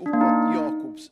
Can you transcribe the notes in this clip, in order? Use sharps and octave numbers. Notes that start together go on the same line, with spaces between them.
D4
A#3
D#4